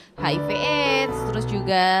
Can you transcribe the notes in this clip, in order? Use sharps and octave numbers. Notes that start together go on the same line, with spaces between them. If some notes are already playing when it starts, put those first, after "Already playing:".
D2 D3 B4
D5
B4
B4
A4
B1 B2
G4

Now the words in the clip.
HIV/AIDS. Terus juga